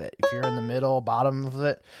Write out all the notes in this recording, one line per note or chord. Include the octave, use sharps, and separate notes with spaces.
C#5
A4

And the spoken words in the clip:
it. If you're in the middle, bottom of it,